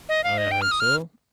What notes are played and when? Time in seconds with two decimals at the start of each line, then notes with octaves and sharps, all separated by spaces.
0.09 D#5
0.24 F5
0.38 D#5
0.51 G5
0.62 F6
0.71 D#6
0.80 F6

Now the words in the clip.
on our home soil,